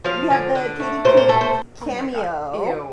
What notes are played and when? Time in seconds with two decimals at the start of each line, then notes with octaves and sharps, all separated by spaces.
0.04 F3 F5
0.30 D3
0.55 D3
0.80 A3
1.05 A#2 C5
1.17 C5
1.29 A3 A4
1.41 C5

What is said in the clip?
we have the Katy Keene Oh cameo.